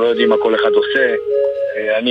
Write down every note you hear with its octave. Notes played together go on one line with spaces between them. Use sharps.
A#4
G#4
A#4
G#4
C#5
C#5
C5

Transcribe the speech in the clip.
לא יודעים מה כל אחד עושה. אני